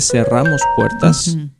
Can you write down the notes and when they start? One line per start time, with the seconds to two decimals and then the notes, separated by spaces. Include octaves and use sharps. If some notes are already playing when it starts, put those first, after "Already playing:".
0.10 B4
0.24 C#5
0.45 G6
0.61 A#5
0.80 G6
1.02 E6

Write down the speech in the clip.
cerramos puertas